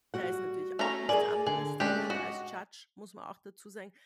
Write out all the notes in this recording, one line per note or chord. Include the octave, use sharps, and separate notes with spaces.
G3 F#4 F#5
A3 C#4 A#5
G#4 A#4 D5 G#5
D3 G#4
G#3 C#4 D4 G4
F#4 D#5 F#5